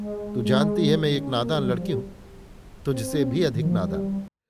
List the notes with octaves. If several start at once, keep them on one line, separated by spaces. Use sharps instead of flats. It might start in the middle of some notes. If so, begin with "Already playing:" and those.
Already playing: G#3
G#3
G3
D#3
D#3
C#4
C4
A#3
G#3
G3
F3
G3
C4
C4
C#4
C4
G#3
D#3
F3
G3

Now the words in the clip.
तू जानती है मैं एक नादान लड़की हूँ, तुझसे भी अधिक नादान।